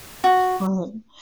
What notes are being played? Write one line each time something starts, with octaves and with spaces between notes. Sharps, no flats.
F#4